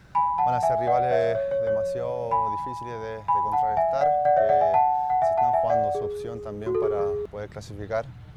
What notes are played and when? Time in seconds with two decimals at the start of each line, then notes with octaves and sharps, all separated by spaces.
0.15 G#5 B5
0.38 F#5 A5
0.63 E5 G#5
0.87 D5 F#5
1.11 C#5 E5
1.35 C#5
1.51 C#5
1.67 C#5
2.31 G#5 B5
3.28 G#5 B5
3.52 F#5 A5
3.77 E5 G#5
4.01 D5 F#5
4.25 D5 F#5
4.37 C#5 E5
4.49 D5 F#5
4.61 E5 G#5
4.74 F#5 A5
5.10 F#5
5.22 E5 G#5
5.37 F#5 A5
5.53 E5 G#5
5.70 D5 F#5
5.95 G#4
6.66 F#4
6.75 A4
6.83 G#4
6.99 G#4